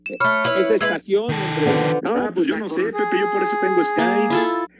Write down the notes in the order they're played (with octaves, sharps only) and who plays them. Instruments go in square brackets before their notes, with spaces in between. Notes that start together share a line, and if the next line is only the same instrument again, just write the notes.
[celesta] E7
[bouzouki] A3 C#5 [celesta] B5 F6
[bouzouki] E4 B4 C#5
[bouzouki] G#3 E4 B4 [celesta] E6 G#6
[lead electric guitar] D#3 A4
[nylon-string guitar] D3 F3 B3
[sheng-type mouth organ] G#4
[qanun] A#3
E4 F4 A4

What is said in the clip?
esa estación, hombre. No, ah, pues yo la no sé, Pepe, yo por eso tengo Sky.